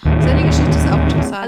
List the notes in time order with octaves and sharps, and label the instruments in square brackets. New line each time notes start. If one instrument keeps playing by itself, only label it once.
[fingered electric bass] D1 D#2